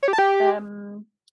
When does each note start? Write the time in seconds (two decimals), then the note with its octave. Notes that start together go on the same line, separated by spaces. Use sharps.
0.03 C#5
0.08 G4
0.13 A5
0.18 G4